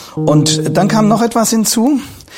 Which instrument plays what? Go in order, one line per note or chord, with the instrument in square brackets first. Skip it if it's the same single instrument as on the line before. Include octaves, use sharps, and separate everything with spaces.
[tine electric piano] D#3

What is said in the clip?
und dann kam noch etwas hinzu.